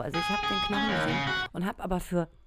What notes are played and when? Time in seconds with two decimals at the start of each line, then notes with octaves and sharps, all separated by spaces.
0.14 G#4
0.43 G#4
0.74 C#4
0.89 D#2
1.08 C#3
1.27 F#4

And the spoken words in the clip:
Also ich habe den Knochen gesehen und habe aber für